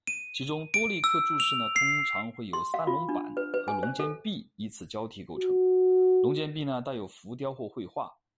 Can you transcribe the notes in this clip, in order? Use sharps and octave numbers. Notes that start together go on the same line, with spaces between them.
D#7
D7
E6
F7
C7
C6
F5
F4
D4
B4
B4
G#5
C5
A4
F#4